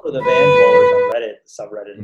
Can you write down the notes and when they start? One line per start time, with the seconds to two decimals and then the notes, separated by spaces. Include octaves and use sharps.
0.24 B4